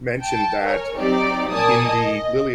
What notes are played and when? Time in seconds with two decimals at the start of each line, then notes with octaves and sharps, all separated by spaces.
0.20 G5 A5
0.61 A#4 C#5 G#5
0.95 F#3 C4 D#4 G4 D5
1.51 A#1 A#4 D5 G#5 A5 D#6
1.87 D#5